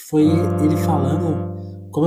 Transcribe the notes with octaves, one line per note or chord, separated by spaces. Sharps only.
G2 F3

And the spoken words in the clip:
foi ele falando, como